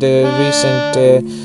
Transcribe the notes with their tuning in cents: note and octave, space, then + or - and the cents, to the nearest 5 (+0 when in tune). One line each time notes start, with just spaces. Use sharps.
D4 -10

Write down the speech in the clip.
the recent uh,